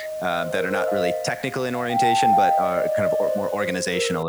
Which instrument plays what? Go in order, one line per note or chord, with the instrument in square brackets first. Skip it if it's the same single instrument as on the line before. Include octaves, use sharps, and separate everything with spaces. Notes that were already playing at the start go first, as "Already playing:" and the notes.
Already playing: [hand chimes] D#5
C5
A#4
C5
D#5
F5
F5
G5
A5
G5
F5
D#5
D5
D#5
D#5
D5
C5
A#4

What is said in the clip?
uh, that are not really technical in orientation, but are kind of or, more organizational.